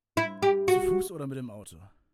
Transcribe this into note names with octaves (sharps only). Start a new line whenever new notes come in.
E4
G4
F#4